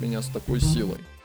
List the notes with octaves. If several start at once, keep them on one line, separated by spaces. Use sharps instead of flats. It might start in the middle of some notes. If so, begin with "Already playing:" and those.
Already playing: C3
C#3
D#3
F3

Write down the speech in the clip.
меня с такой силой.